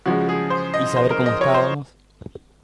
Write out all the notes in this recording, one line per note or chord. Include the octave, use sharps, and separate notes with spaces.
C#3 F3 G#3 F#4
G#4
C5
D#5
C5
A#4
D#5
C#5
C5